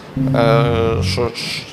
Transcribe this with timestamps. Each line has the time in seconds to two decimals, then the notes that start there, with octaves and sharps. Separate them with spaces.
0.16 C#3 C4
0.42 C#3
0.67 F#2
0.92 F#2